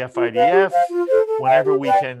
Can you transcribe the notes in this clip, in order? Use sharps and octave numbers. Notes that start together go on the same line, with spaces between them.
F4
B4 F5
G4
C5 F5
F4
A4 C5
A4
C5 E5 G5
G4
B4 D5 G5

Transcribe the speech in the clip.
FIDF. Whenever we can